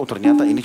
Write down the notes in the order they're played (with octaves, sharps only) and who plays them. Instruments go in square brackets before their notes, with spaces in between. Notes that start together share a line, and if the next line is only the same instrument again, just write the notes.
[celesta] D4